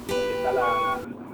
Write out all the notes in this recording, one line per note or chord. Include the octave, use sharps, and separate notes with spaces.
G4 B4
C#6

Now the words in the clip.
donde está la,